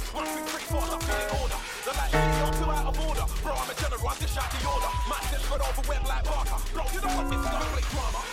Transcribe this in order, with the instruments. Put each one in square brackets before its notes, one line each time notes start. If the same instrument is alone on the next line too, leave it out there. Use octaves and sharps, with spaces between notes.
[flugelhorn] D#4
E4
[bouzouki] G#3 B3 C#4
[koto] D#3 F#4 A4
[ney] B5
[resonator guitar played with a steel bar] A2 F#5 [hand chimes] C#4
[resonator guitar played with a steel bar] F3 [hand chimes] B5
[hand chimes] D6 F6
[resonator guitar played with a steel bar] B3 E5 G5
D#4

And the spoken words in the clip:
One, two, three, four, stop in order. They're like, B, you're too out of order. Bro, I'm a general, I dish out the order. Man, just spread over web like Barker. Bro, you don't want this stuff like drama.